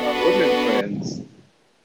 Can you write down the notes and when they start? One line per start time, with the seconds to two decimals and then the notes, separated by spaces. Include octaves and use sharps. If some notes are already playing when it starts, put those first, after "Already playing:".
Already playing: B3 D4 F#4 A4
0.11 B4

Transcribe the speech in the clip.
women friends,